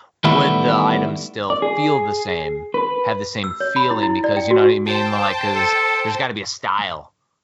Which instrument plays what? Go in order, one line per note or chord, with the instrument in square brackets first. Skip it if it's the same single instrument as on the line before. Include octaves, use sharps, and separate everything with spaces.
[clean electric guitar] D#3 E3 G3 A3 B3 E4
[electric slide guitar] D5
G#4
B4
[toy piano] E6
C#5
B5
E4
E4
D5
G5
F#4
[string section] C5 G5 A5
[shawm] A4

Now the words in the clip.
would the items still feel the same, have the same feeling? Because you know what I mean, like because there's got to be a style.